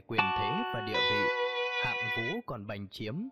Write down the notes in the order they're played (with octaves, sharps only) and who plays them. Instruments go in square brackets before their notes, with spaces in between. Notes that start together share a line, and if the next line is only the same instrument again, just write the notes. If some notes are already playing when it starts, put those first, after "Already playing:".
[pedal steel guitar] F#4 A5 D6
[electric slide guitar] B4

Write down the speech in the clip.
quyền thế và địa vị hạng vũ còn bành chiếm